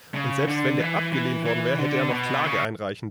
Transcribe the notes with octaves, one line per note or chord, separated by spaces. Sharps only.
C#3
D3
E3
E3
E3
D3
B2
C#3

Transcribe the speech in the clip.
Und selbst wenn der abgelehnt worden wäre, hätte er noch Klage einreichen